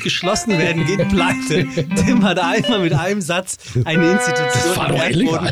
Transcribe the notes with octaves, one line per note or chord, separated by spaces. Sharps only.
F4
D4
D#3
G3
C4
G3
C4
D5
B3 B4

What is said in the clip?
geschlossen werden, geht pleite. Tim hat einmal mit einem Satz eine Institution im